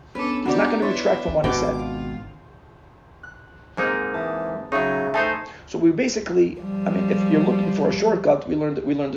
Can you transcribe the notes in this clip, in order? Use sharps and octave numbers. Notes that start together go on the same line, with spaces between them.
B3 C#4 D4 A4 B4
B3 D4 D#4 F#4 G4 D5
D4 E4 B4 C#5 C6 A6
G#1 B2 G5 D6
F4
F#6
G#2 G#3 A#3 C4 D#4 G#4
E3 A5 D#6
C#3 F#3 D#4 E5 C#6
A3 D#4 C5 G#5 A5
F3 G3